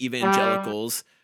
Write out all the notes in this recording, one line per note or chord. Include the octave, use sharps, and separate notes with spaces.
G3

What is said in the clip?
evangelicals,